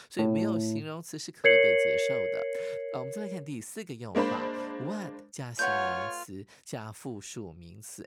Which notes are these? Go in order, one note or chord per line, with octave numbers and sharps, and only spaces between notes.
A2
A#4 C#5 G#6 C7 C#7 F#7
G#3 A#3 D4 C5 B5
A3 F4 B4 C#5 F#5 F6 G6